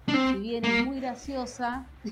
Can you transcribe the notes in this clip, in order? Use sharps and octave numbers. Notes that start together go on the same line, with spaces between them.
D4
C4
A#3